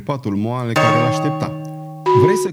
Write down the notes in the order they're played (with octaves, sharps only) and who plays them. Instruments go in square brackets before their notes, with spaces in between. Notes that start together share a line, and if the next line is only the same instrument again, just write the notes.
[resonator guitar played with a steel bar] D#3 C#5
[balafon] F#4 B5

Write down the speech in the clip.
patul moale care l-aștepta. Vrei să